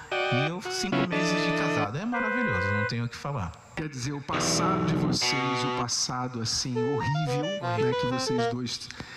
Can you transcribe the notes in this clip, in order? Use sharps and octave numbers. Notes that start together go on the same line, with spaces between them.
F#4 D5 D#5 G5
F#4
C#3 F#3 B3 C#4 E4 F4
E3 D4 A4 D#5
B4 C5
B1 E2
B2
A4
A#5
F5
B3
D5
F3
A4
B4
C4
A4
A#3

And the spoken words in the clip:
E eu, cinco meses de casado, é maravilhoso, não tenho o que falar. Quer dizer, o passado de vocês, o passado assim horrível, horrível. Né, que vocês dois